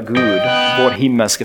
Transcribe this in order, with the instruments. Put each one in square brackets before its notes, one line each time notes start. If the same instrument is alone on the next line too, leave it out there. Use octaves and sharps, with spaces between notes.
[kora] D#5 [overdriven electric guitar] G5
[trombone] B3 [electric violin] F#6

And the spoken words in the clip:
Gud, vår himmelske